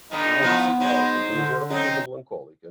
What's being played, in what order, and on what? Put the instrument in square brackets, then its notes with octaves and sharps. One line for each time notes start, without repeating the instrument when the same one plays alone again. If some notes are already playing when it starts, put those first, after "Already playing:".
[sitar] G2 D3 B3 [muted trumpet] D#4
[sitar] F3 E4 F4 [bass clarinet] B3
[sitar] F#3 G#3 F#4 [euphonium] D#4 [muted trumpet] C5
[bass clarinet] D3
[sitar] F#3 C4 [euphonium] C#4 [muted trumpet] D#4